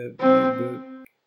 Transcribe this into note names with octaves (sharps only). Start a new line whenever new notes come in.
C4